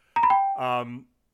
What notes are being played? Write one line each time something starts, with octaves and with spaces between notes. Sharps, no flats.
A#5
B5
G5